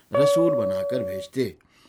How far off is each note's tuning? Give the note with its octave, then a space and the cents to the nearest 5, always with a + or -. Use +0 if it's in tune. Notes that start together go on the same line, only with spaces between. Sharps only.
C#5 +40